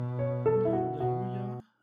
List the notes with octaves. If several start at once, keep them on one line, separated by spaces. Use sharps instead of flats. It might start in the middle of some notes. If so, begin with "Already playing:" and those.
Already playing: B2
C#5
A4
E4
F#4
B2 F#4